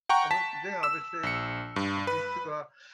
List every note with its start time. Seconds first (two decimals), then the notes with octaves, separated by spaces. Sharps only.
0.09 F#5 G5 A#5 C#6
0.31 A5 B6
0.83 E6 E7
1.23 A#1 C#7
1.76 G2
2.07 B4